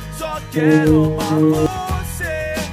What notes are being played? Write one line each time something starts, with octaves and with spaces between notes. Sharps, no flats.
D#3
D#3